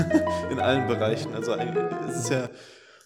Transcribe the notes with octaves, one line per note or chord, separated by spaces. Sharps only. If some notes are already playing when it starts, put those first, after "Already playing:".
Already playing: F2 E4
D#5
B5
F2 A#4
F#2
F#5
G#2
G4
E4
C#3 D5
D#3
B5
E3
A#4
F#5
F3 G#4
E3
D#3 F4
E3 F4
A#2
B4
C3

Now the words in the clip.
in allen Bereichen. Also es ist ja